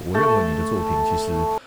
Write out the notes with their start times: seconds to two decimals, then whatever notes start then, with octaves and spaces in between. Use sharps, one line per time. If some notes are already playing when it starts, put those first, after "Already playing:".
0.14 A3 A4